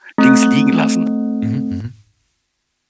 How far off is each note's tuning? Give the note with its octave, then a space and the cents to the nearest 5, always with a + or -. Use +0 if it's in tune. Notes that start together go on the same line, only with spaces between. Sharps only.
A3 +0 C4 +0